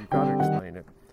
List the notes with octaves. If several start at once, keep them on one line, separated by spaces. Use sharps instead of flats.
D3 G3 C4 G5
D#3 G3 F#5